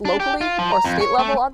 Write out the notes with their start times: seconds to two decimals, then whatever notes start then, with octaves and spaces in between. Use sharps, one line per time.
0.05 D4
0.20 G4
0.41 F4
0.59 F3
0.72 A#5
0.85 F2
1.01 C#5
1.19 A3